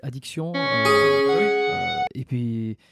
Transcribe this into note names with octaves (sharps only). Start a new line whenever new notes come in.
C#4
G#4
F#5